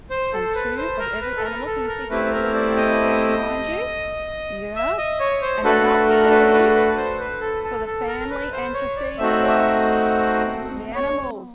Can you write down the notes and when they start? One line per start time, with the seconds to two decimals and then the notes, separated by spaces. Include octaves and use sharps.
0.10 C5
0.33 A4
0.55 B4
0.77 C5
0.99 A#4
1.21 B4
1.37 A4
1.43 A#4
1.66 A4
1.88 A#4
2.10 A3 C4 E4 G4 B4
2.32 A#4
2.54 D5
2.76 D#5
4.76 E5
4.98 D#5
5.20 C#5
5.42 C5
5.64 A3 D4 F#4 A4 B4
5.86 B4
6.09 A#4
6.30 B4
6.53 B4
6.75 B4
6.97 C5
7.19 B4
7.41 A4
7.63 A4
7.86 A4
8.07 A#4
8.20 A#4
8.30 B4
8.52 C5
8.74 C#5
8.96 D5
9.18 A3 C4 D#4 F#4 E5
9.48 E5
10.96 C#5